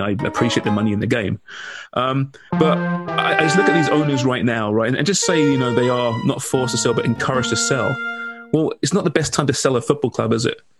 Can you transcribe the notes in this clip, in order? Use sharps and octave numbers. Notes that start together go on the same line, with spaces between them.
G3 D#4
C#4 D#4 C#5
E4
E3 G#4 C5
F3 C5
E3 G4
D4
A#4
B5
A2 A#4
C#3 B3
A#3 B4 F5 A5